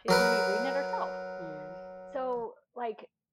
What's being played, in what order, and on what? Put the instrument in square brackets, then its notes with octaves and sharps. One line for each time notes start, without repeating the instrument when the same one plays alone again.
[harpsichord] F#3 A#4 B4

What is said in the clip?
She's going to be reading it herself. Hmm. So, like,